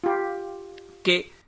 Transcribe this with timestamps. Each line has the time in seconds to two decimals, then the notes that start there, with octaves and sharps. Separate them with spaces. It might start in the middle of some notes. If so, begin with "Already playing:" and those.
0.04 F4 G4